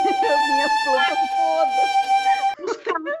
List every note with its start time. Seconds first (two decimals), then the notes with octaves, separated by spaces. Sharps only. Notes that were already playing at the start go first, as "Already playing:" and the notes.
Already playing: G5
0.27 A5
0.99 G5
1.35 G5
1.71 G5
2.07 G5